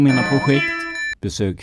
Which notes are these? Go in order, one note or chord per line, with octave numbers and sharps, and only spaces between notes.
G2 F3 A6 D7
E4
A6